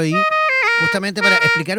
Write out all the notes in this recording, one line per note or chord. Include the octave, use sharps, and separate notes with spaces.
D#5
D#5
C5
G#4
A#4
A#4
A#4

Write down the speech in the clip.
ahí, justamente para explicar